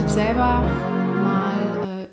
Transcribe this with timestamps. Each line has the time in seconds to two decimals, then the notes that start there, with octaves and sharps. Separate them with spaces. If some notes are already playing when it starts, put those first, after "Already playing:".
Already playing: C#2 C3 D#3 G#3
0.62 C#3 F#3 A#3 F4
1.35 A#2 F3 G#3